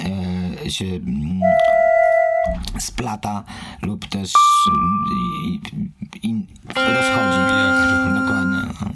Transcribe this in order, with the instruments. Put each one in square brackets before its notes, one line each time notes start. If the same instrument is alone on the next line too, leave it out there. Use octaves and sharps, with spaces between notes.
[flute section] E5 F5
[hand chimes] D6
[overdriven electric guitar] C4 [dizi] F6